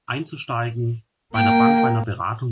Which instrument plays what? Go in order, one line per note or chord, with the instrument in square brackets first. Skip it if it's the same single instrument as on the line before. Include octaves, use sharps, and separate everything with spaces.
[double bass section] A#3 [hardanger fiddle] G5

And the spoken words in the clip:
einzusteigen, bei einer Bank, bei einer Beratung,